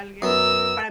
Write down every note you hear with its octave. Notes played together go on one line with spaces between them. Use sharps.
F#2 B3 A#4 E6